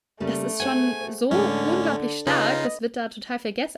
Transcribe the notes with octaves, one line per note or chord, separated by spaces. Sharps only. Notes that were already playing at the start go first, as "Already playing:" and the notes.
C#3 G3 A3 A#3
G#4 C5 F#5 G#5
A2 D3 G#3 A3 C#4
C#3 D#4 F4 B4 D#5